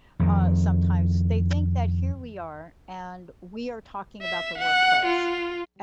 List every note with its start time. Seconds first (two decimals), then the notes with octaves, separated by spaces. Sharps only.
0.19 F2 D#3
4.22 E5
4.58 F#5
5.06 F4